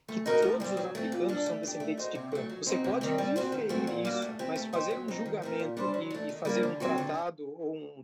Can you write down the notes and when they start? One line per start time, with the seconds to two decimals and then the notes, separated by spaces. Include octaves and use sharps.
0.08 A3
0.26 D#4 F#4 A#4
0.42 A2
0.60 G3 C4 G4
0.77 F#3
0.95 A3 C4
1.12 A#2
1.29 G3 D4 A4
1.46 A3
1.63 D4 G4
1.80 A3
1.97 D#4 F#4 C5
2.15 C3
2.32 F#3 A3
2.49 F#3
2.66 C4 D#4 F#4
2.84 C3
3.01 D#3 G3 C4 G4
3.18 G3
3.36 C4 F#4 C5
3.52 D#3
3.69 A3 C4 F#4
3.87 A#2
4.05 G3 A#3 F#4
4.22 A3
4.39 C4 G4
4.56 A3
4.73 D#4 G4 C5
4.91 F#3
5.08 C4 D#4
5.26 D#3
5.42 A3 C4 G4 A#4
5.60 A#2
5.77 G3 D4 A4 C5
5.94 F#3
6.10 A3 D4
6.29 D#3
6.45 G3 A#3 D4
6.63 D3
6.80 F#3 C4 F#4
6.98 D3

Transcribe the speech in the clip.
que todos os africanos são descendentes de Cã. Você pode inferir isso, mas fazer um julgamento e, e fazer um tratado ou um